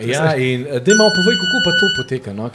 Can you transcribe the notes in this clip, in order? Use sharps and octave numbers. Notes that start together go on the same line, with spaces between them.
F#6